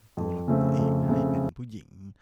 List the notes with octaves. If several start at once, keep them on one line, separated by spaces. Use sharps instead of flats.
F2
C#3 A3 C4
F2
C#3 A3 C4